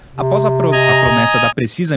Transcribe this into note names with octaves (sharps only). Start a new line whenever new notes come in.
C3
D#5 G#5 A#5